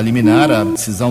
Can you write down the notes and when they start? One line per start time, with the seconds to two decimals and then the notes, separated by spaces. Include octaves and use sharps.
0.23 D#4
0.32 E4
0.42 D#4
0.54 E4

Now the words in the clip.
liminar, a decisão